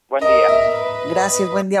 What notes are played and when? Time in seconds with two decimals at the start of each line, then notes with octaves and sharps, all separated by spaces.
0.21 A#4 D#5
0.49 E5
0.76 B4